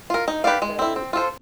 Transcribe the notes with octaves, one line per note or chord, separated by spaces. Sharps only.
F4 A#4
D#4
G4 B4 D5 F5
G#3
C4 E4
C4
F4 A4 C5